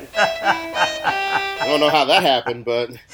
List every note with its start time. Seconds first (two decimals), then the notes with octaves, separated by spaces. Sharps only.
0.14 E5
0.44 E4
0.75 D#5
1.07 G4
1.58 E5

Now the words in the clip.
I don't know how that happened, but